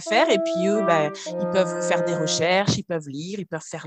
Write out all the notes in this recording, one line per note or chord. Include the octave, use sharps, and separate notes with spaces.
E4
G3 G4
F3 D#4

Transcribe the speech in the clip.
faire. Et puis, eux, bah, ils peuvent faire des recherches, ils peuvent lire, ils peuvent faire